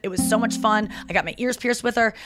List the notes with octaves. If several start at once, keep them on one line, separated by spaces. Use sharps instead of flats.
F#3 A3 C4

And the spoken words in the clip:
It was so much fun. I got my ears pierced with her.